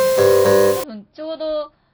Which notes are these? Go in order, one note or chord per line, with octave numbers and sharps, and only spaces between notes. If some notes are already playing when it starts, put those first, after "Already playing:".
Already playing: C5
G2
G2